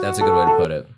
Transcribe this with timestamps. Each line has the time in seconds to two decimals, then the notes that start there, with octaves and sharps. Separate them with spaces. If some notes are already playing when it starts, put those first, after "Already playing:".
Already playing: F#4
0.21 A4
0.47 A4